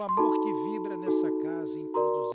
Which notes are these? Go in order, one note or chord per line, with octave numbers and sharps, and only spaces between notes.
C6
D#4 F#4 A4 A5 B5
D#4 F#4 A4
F#4 A#4 D5 A#5 C6